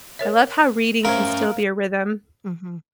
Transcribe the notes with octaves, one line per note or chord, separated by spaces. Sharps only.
A#4 C#5 E5
A3 C#4 A#4 C5 E5 F5 A#5